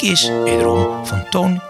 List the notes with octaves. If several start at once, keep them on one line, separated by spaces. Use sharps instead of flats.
A#2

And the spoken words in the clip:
is, wederom, van Toon